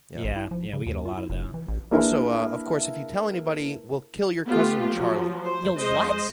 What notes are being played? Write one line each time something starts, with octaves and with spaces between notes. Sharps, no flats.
A1
E4
F3
C#3
D#2
F4
E4
F1
E3
A1
A#3 D4 E4 G#4 A#4 B4
A3 B3 F4 G4
F3 F#3
C5
G#3 C5 D#5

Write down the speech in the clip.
yeah, yeah, We get a lot of that. Also, uh, of course, if you tell anybody, we'll kill your cousin Charlie. Yo, That's, what?